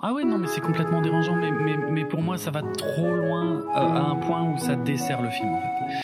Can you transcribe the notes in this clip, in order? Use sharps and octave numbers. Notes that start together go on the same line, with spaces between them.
E4 F#4
G#4
E3 A4
G#4
E3
A3
D4
G#2
G#2 F#4
C#5
G#3 D5
C#5
E4
G#5
E3
F#5
E3
B3
C#4 F#5
E4
C#3